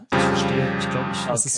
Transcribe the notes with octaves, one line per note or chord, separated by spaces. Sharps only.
F2 C#3 F3 G3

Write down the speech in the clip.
Mhm, Ich verstehe. Ich glaube, ich, das ist Okay.